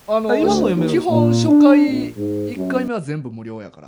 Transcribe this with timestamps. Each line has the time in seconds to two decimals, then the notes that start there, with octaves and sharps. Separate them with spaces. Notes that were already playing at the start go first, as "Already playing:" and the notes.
0.40 D2
0.74 D#2
1.09 A#2
1.48 D4
1.86 A#1
2.16 G#2
2.54 F#2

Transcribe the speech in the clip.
あのあ今も読めるんですか？基本初回 1回目は全部無料やから。